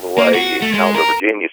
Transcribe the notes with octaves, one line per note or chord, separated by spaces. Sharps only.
A#3
F#4
A3
G#3
A#4